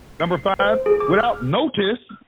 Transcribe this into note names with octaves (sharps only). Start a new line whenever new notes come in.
C7
C5
G#4
D6
F6